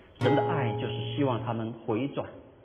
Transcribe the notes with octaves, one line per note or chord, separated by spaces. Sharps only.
A#2 C#4 G#4